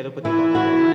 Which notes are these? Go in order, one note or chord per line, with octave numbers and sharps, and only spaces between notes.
E3 E4
F#4